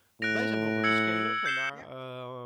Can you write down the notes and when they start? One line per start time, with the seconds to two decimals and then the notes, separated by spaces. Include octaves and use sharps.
0.21 A2 F#6 A#6 D7 F7
0.84 E6 G#6 C#7 F#7
1.46 G6 C7 E7 G7